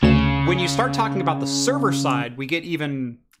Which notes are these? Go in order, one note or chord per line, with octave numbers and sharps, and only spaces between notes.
D2 C#3 E7